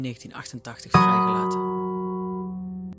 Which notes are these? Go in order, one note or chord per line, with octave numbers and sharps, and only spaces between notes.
F#3 F#4 A#4 B5 D#6